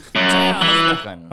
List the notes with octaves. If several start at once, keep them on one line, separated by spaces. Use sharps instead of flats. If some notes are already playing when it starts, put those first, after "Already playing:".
F#2
E3